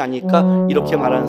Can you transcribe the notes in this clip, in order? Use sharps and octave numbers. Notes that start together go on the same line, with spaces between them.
F#3
D2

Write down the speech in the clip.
아닐까 이렇게 말하는